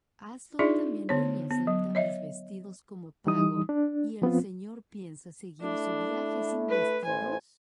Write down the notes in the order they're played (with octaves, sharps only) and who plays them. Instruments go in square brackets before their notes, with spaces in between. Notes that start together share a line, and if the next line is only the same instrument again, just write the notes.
[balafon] D4 D#4 F4 G#4 D5 E5
D3 B3 C#5
B3
F#3
C#5 D#5 E5
[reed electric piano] E3 G3 D#4 D#6
D4
F3 B3 C4 F4
[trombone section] A3 E4 [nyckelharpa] D4
[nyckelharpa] B4
[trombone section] A1 A2 C5 [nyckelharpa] G#5